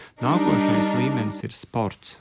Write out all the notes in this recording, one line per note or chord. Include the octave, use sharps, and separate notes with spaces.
G3 D4 D#4 A#4